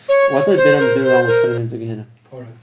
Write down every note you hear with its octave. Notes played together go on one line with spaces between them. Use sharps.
C#5
C5
A#4
C5
A#4